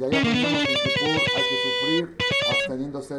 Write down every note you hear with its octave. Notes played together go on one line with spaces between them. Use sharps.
C#4
A#3
B3
D4
D4
C#5
D5
C#5
B4
A#4
C#5
B4
B4
B4
C#5
D5
C#5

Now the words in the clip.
de ahí aprendemos que en Kippur hay que sufrir absteniéndose